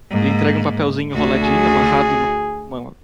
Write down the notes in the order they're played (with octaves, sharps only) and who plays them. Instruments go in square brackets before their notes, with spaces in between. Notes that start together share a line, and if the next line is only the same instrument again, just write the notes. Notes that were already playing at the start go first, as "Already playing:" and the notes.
[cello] G#2 A#3
D2 F#4
[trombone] G#4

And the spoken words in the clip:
Ele entrega um papelzinho enroladinho, amarrado numa